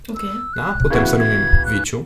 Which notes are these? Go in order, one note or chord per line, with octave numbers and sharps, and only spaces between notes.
E6
F#6
C#3 E3 B3 F#4 G#6
F#6
G#6
F#6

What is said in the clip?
Ok. Da? Putem să numim viciu.